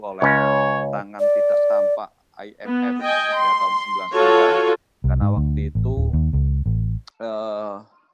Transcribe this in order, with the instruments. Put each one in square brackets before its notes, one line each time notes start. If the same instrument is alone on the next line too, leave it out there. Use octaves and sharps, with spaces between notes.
[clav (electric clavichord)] C#2 C#4 [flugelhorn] C#5
[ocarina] D5
[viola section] B3
D#5 G5 G#5
C6
F4 F#4 A4 C#5
[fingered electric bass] C2
G#2
D2
A1
D1
D#2
C#2
A1